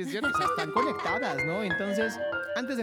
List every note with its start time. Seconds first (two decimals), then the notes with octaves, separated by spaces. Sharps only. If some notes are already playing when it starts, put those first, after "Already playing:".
0.24 F6
0.34 D#6
0.45 B4 D6
0.56 G#4
0.66 G4
0.76 G#4 C6
1.01 G#4
1.08 B4 B6
1.38 C7
1.70 C5 G#6
1.86 D5
2.01 G6
2.17 D5
2.32 C5 F6
2.47 D5
2.61 C5